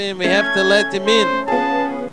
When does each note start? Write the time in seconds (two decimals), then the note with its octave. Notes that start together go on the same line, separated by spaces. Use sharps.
0.24 A3 C#4 G#6
1.06 C5
1.48 B3 F4 G#4 A5